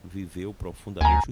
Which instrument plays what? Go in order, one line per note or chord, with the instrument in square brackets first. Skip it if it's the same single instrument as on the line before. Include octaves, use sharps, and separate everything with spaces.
[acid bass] D2 [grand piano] G#5 A#5